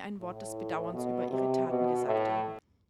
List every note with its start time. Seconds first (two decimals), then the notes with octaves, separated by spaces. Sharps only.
0.19 A2
0.93 B2
1.30 C3
1.67 B2
2.04 A2